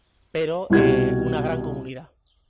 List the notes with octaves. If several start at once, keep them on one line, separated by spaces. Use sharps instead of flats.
C2 B2 G3 F#4 G#6